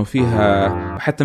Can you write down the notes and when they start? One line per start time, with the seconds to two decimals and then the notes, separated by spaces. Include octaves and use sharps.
0.18 F2
0.33 F2
0.47 G2
0.62 F2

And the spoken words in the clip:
وفيها حتى